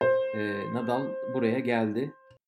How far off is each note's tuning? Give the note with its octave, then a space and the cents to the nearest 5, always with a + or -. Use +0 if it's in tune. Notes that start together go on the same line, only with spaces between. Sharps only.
C5 +10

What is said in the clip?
E, Nadal buraya geldi.